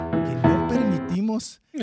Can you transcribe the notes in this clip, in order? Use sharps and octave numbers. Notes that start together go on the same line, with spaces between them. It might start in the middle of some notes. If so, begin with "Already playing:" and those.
Already playing: E2
E3
E2 E4
C4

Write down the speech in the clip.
que no permitimos,